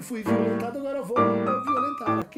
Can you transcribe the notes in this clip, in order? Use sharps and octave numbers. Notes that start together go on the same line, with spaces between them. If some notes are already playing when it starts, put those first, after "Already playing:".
A2 G3 A#3
A2 G3 A#3 D6
D#6
D6
D#6
A2 D6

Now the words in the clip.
fui violentado, agora vou violentar.